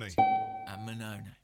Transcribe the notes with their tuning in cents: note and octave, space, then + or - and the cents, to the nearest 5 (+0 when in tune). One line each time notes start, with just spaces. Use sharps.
G5 -40